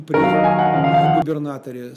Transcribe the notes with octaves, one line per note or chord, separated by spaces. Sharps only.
D#2 D#3 F#3 A#4
F5
D#5
G#5
F#5
D#2 C#3 F3 F5
F5
F5
F#5